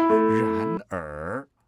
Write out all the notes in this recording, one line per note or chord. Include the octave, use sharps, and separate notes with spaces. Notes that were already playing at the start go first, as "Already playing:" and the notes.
Already playing: E4
A3